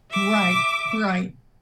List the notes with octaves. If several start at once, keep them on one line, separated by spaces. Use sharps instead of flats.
E5 D6